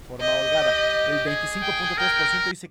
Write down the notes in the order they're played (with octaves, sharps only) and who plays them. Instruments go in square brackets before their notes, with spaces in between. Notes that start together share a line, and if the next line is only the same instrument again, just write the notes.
[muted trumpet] G4 [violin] D#5
[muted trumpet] G4
G#4
[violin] G5
[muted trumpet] A#4 [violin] G5